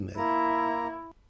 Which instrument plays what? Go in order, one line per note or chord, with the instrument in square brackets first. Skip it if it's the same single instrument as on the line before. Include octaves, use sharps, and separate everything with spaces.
[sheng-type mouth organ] A#3 A#5 [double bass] E4